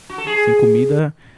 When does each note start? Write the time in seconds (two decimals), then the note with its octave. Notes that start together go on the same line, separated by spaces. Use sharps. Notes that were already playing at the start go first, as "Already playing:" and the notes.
0.09 F#4
0.18 A4
0.27 G#4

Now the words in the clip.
sem comida,